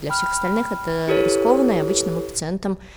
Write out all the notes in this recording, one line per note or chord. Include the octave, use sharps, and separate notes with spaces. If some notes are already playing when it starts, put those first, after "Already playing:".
G5 B5 F6
E4 G4 A4 B4 C#5